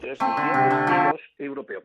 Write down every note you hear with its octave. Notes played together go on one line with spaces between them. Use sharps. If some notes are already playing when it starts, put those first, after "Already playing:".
A3 C4
D3
C3
D3
F3 A3